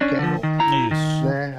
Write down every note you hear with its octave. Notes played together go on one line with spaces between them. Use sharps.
C#4 D4
D3 F3
D#3
E4 A#5
D#3